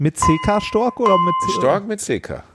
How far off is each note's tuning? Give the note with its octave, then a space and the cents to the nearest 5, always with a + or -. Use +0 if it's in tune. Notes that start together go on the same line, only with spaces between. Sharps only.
C6 -40
C6 -5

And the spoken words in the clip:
Mit CK Stork oder mit. Äh, Stork äh, mit CK.